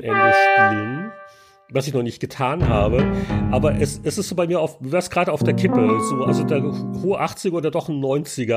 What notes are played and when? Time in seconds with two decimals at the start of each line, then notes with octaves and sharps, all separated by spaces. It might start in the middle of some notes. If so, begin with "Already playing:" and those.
0.10 G4 D5
2.60 F#1 B1 E2
2.99 A#1 G3
3.29 F#1 G#2
5.41 A#2 F#3
5.69 B3 C4
5.87 A3 C#6
6.26 B2 G3 F4